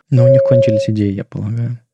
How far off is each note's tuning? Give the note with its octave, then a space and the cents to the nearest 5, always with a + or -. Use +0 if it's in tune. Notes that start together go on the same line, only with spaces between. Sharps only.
C#5 -30